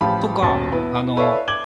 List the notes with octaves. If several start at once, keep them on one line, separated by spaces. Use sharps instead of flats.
A1 F3 F4 G4 A5 B5
D#1 B1 C#4 A5 A6
B3 E4 B4
A4 B4 C#5 D5 E5 F5
D6 G#6 F#7 G7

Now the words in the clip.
とか、あの、